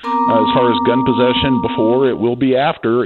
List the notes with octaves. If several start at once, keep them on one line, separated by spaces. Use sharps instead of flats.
B3 C4 A#4 A#5 D6